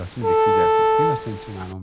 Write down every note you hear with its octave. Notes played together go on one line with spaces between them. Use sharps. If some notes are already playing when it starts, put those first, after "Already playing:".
A4